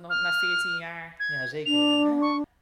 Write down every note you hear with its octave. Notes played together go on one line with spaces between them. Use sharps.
F6
G#6
D4 F7
C#6